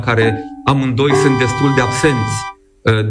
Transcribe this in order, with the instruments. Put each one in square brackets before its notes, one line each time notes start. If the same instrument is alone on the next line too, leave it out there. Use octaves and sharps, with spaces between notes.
[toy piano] C#4 D4
[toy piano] D4 G4 F#5 [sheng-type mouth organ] G5 B5 D6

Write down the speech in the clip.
care amândoi sunt destul de absenți uh,